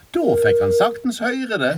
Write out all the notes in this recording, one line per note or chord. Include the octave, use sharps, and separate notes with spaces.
A#4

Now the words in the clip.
da fikk han saktens høre det.